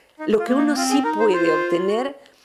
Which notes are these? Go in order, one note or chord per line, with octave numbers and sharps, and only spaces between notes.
D#4
F4
A#3
D#4
C4 F4
G#4
D#4 A#4
C5
F4 C5
F#4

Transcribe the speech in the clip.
lo que uno sí puede obtener